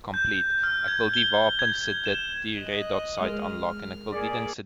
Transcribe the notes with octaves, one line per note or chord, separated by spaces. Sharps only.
G6
F6
G#6
G7
G#6
E7
D#5 F#6
G#3 G#4 A#4 F6
A#3 G#4 D5 B6 C#7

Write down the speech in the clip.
complete. Ek wil die wapen se dit die red dot sight unlock en ek wil die ding se